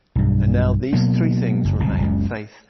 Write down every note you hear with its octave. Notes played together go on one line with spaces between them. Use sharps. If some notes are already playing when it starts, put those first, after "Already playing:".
B1 G2
B2 F#3 A#3
F#1
D1 C2 C#3
F#1 C#2